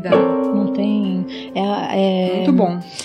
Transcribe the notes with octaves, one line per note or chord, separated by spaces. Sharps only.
C4 A4 A#4 C#5 D5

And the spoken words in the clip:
dá. Não tem. É, é Muito bom.